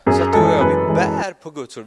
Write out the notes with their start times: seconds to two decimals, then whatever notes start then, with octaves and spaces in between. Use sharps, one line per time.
0.06 F#2 G#4
0.33 E3 G#3 A4
0.61 F#2 B4
0.88 E3 G#3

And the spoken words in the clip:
Så att du och jag, vi bär på Guds ord.